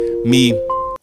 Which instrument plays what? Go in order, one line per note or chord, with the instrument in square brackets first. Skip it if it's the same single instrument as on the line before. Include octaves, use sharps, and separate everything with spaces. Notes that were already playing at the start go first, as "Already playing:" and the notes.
Already playing: [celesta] F4 A#4
F4
F4
C5
C6